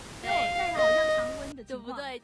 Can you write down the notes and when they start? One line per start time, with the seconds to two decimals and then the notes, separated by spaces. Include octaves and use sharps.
0.25 F5
0.76 D#5